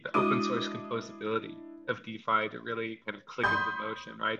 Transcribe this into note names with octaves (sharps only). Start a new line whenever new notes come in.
G#3 D4 E4 F#4 D#5 D6 D#6
B5 C6 D#6 G6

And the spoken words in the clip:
the open source composability of DeFi to really kind of click into motion, right?